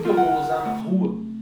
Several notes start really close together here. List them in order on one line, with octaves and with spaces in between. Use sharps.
F4 G5 A#4 F#5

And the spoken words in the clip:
que eu vou usar na rua